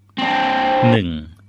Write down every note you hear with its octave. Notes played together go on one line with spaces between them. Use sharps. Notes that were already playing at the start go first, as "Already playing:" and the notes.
C4 D4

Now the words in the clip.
หนึ่ง